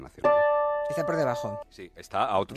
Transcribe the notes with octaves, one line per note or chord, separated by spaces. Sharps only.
D5 A5